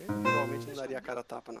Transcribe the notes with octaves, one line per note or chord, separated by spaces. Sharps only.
G#2
A#2 C5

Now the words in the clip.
Ele provavelmente deixa, não daria a cara tapa, não.